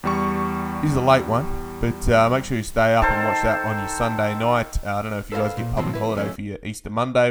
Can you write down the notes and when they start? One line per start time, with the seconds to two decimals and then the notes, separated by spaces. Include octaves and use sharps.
0.03 E2 G3 C#6
3.01 D#3 A4 A#4 C5
5.32 A4 B4 C5 D#5 F5
5.57 A#2
5.77 G2 A#2 D#3 F3 F#3 C4
5.93 E4 B4
6.15 F2 A3 C#4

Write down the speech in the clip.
is a late one. But uh, make sure you stay up and watch that on your Sunday night. Uh, I don't know if you guys get public holiday for your Easter Monday.